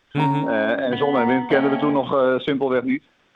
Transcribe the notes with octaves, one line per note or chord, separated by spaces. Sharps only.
C#4 G5 A#5
B3
A#5
A3 A#3 C#4 C5 D#5 G5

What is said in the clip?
Mm -hmm. en zon en wind kenden we toen nog simpelweg niet.